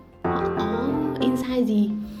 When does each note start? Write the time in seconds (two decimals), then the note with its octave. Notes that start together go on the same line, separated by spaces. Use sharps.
0.25 F2 F#4
0.41 G4
0.57 F2
0.72 A#4
0.89 C3 A4
1.05 G4
1.20 C4 G4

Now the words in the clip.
họ có insight gì.